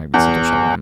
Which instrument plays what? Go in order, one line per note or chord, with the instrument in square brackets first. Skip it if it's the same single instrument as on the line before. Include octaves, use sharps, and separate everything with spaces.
[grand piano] E2